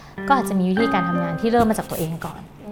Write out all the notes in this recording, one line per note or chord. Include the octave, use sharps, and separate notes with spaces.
G3
C#2 C#4 G5 D#6 C7
C4 D5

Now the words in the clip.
ก็อาจจะมีวิธีการทำงานที่เริ่มมาจากตัวเองก่อน